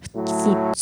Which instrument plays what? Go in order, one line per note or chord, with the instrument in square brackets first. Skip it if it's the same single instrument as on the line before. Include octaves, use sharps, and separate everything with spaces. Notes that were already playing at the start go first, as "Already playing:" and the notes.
[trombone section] A2 F#3 A3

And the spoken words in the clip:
faut que